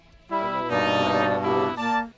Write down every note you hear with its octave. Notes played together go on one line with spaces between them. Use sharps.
G3 E4
G2 B2 A#3 D#4 D5
D5
B3 E4 G4
A#3 D5 A5